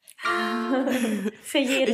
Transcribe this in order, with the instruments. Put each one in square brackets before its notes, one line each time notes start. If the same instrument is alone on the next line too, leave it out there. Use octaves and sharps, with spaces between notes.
[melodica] A3 [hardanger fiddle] F4 [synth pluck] D6 F6 A#6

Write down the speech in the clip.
für jeden.